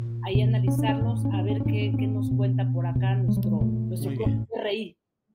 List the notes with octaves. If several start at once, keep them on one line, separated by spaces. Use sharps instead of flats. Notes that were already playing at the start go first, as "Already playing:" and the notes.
Already playing: A#2
B2
C#4
D4
C#4
A2
C#4
D4
C#4
C#4
A2 D4
C#4
C#4
C4
B2
B2
G#3
G3
G#3
A#2 A3
A2 C#4